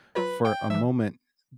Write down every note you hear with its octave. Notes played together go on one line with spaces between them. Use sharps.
F#3 F4 B4 C5
F5 G5 G6
E3 F3 E5